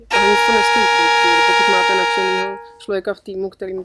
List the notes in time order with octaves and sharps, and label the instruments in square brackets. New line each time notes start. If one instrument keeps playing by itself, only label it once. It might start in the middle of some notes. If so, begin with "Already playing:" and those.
[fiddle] A#4 G#5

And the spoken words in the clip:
Jako, a nic to nestojí v tu chvíli, pokud máte nadšenýho člověka v týmu, kterým